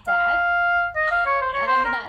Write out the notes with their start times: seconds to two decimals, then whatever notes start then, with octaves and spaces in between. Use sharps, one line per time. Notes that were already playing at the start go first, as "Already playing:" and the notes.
0.08 F5
0.96 D#5
1.11 F5
1.26 C#5
1.41 C5
1.53 C#5
1.67 C5
1.85 A#4